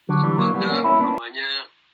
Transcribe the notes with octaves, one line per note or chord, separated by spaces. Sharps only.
D3 F#3
E3 G3
F#3 A#3
G3 B3
A#3 C#4
C#4 E4
B3 D4